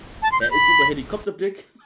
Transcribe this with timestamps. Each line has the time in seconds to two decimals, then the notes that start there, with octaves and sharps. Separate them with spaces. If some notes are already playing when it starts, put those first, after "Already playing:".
0.22 A5
0.32 C6
0.41 G6
0.51 B5